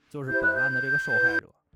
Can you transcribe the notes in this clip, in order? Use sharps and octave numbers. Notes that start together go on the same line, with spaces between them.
E4 G4 C5 G6
F#6
G6
E4 B4